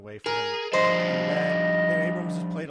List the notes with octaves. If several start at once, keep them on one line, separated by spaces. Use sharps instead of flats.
G#4 A#4
F3 G3 D4 C5 D#5